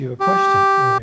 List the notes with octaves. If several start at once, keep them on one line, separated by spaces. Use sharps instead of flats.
G4